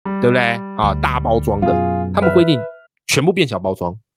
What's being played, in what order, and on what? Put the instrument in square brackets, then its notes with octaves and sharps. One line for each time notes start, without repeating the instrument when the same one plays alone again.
[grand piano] G3
[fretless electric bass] D2
[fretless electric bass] F#2 B2 [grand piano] F4 G#4
[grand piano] B4 E5 F6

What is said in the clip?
对不对啊？大包装的，他们规定全部变小包装，